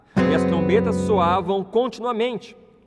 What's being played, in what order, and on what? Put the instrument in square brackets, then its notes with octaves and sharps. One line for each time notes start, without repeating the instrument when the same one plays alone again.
[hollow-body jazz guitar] C#2 F#2 F#3 G#3 B3 C4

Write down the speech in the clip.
E as trombetas soavam continuamente.